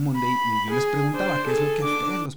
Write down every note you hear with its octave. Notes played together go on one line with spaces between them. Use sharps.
B5
G#4
D4 C5
G#4 A4
D4 D6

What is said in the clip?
Monday y yo les preguntaba qué es lo que a ustedes los